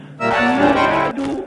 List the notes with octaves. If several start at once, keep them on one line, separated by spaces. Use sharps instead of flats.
A#2 G3 A#3 A#4 E5 E6
C#5 D5 F#5 A5
E2 A#2 G3 C#4 D4
C5 D#5 G5 B5 C#6
D3 E4